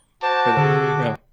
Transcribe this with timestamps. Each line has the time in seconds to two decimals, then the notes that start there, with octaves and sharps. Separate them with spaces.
0.22 F#4 C5 A5 D6
0.57 D3 G#4 A4